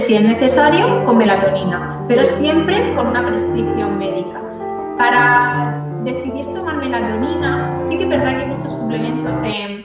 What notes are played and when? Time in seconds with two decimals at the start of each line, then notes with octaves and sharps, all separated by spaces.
0.12 D#3
0.31 F2
0.50 A#3
0.68 D3
0.87 G3
1.05 G3
1.24 D#2
1.42 D3
1.61 D#2
1.80 D3
1.99 G3
2.17 F2
2.36 G3
2.55 D#3
2.73 F2
2.92 F2
3.10 F2
3.29 F2
3.48 D#3
3.66 G4
3.85 F3
4.04 A3
4.23 F3
4.42 A3
4.60 G4
4.78 D#4
4.97 G4
5.16 D3
5.34 D3
5.53 D3
5.72 D3
5.91 F3
6.09 F2
6.28 A3
6.47 F2
6.66 F2
6.83 F2
7.03 F2
7.21 F2
7.40 D3
7.59 F2
7.78 C4
7.96 F2
8.14 C2
8.33 C2
8.51 D#3
8.70 C3
8.90 D#3
9.08 D#3
9.26 C2